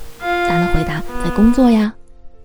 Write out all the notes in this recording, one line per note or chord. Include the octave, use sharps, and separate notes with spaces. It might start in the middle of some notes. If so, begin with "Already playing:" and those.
F4 F5
B3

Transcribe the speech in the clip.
男的回答“在工作呀”，